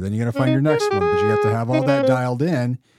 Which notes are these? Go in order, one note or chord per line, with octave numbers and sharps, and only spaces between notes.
C#4
D#4
A#4
G#4
G4
G#4
D#4
C4
C#4
C4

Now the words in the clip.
Then you're going to find your next one, but you have to have all that dialed in